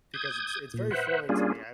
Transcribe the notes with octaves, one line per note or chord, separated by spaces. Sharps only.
D#6 G6 G#6
A#2
B4 C5 E5 F#5
G3 A#3 C#4 D4 F4 G#4